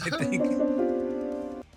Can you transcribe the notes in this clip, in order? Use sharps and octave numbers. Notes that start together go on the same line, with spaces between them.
B3 C#4
C4 D4
C4 D4
F4 G4